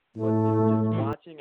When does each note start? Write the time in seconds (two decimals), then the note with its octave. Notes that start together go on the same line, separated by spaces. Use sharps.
0.16 A2 A3
0.59 A2